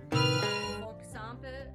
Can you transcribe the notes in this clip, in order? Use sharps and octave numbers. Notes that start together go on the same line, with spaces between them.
A2 C3 D#3 B4 E6 F6
G#3 G#4